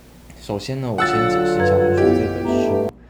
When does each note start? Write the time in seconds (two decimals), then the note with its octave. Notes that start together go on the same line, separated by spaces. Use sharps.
0.98 D3 F#3 F4 F#5 E6 A6
1.59 F#2 B4 G#6
1.97 B3 E4 G4 D#5
2.45 G2 A3 B3 A#5